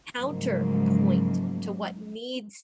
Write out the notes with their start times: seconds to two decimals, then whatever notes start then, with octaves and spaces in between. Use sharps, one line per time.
0.21 G#2 C#3 F3 F#3 A3 A#3